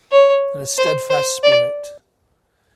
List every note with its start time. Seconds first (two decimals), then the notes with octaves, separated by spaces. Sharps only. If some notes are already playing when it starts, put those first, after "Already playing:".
0.12 C#5
0.78 C5
1.10 C5
1.44 D5